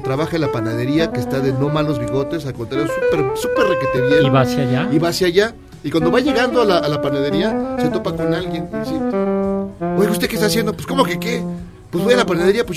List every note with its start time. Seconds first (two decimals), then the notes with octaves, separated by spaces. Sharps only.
0.03 G4
0.16 A4
0.44 A4
0.57 E4
0.72 D4
0.85 D4
0.99 A3
1.11 B3
1.26 B3
1.39 B3
1.47 D4
1.52 C4
1.66 D4
2.75 E4
2.89 C5
3.02 B4
3.16 G4
3.29 A4
3.42 B4
3.56 C5
3.69 C5
3.84 C5
3.96 B4
4.11 B4
4.24 C4
4.37 B3
6.01 B3
6.27 C4
6.51 E4
6.55 D4
7.30 G3
7.42 A3
7.52 B3
7.63 C4
7.77 B3
7.91 A3
8.05 E3
8.18 E3
8.44 F3
8.73 A3
8.86 C4
8.99 B3
9.12 G3
9.26 G3
9.81 F3
10.35 E3
10.89 F3
11.98 G3
12.11 G3
12.25 F3
12.38 G3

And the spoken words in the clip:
trabaja en la panadería, que está de no malos bigotes, al contrario, súper, súper requete bien. ¿Y va hacia allá? Y va hacia allá. Y cuando va llegando a la, a la panadería, se topa con alguien y dice, oiga, ¿usted qué está haciendo? Pues, ¿cómo que qué? Pues voy a la panadería, pues